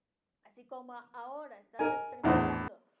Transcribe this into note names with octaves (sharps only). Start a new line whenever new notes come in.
A#4 G#5
A#1 E2 A2 C5